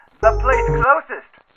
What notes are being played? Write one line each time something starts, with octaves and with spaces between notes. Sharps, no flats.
G1 G#4
A#4
D3